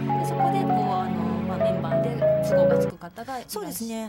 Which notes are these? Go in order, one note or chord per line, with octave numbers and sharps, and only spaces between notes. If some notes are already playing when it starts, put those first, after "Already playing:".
Already playing: F#2 C#3 F#3 A3
G#5
G5
F#5
E2 C#3 E3 G3 E5
E5
D#5
C#5
B4